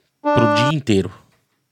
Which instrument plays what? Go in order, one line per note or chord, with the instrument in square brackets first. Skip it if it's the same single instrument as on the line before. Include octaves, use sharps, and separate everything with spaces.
[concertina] D4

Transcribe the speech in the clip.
pro dia inteiro.